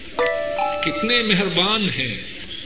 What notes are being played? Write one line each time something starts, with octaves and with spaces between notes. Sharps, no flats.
B4 D5 E5 D6 A6 B6
G5 G#5 E6